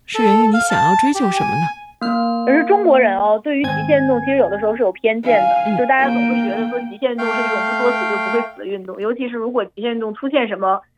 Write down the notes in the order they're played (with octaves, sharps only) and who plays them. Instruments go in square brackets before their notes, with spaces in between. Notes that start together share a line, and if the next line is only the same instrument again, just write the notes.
[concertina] A4
F5
A5
G4
G#5
[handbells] A#3 F6
[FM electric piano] G#1 C4 G#5 G#6
[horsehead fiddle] F5 G#5
A#3 G5
[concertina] A3 F5 G5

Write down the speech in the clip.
是源于你想要追求什么呢？可是中国人哦，对于极限运动其实有的时候是有偏见的，嗯就是大家总会觉得说极限运动是一种不作死就不会死的运动，尤其是如果极限运动出现什么